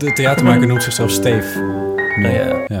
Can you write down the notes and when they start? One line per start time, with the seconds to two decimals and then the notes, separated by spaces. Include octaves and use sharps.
0.07 C7
0.26 F6
0.38 B3
0.76 G6
0.99 G2
1.32 G#6
1.56 G2
1.69 G4
1.98 A#6
2.10 C#7
2.28 C4
2.51 C#5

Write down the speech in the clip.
de theatermaker noemt zichzelf Steve. Nu. Oh ja. ja.